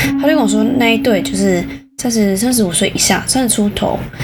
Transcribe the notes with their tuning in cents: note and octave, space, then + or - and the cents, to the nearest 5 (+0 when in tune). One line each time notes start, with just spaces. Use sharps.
C#4 -15